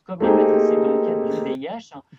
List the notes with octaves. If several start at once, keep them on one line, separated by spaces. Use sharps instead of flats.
A3 A#3 C4 D#4 G4 G#4